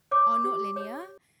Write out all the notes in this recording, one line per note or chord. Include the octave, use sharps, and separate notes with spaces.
C#5 D6
G4
C#5